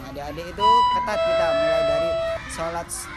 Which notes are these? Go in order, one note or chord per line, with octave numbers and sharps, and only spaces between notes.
B5
E5